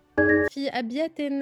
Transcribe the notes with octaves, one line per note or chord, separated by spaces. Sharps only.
D#4 G#4 D5 G#6
A#6